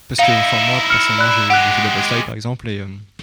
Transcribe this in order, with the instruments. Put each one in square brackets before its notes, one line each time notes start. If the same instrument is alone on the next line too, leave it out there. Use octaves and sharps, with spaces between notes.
[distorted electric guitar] D#4 E4 [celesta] F5
[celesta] F6 C#7
D5 B5 F#6
[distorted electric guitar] G#3 G4 [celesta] F#5 F#6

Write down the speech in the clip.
Parce que, enfin, moi personnellement, j'ai fait de la boxe taille par exemple, et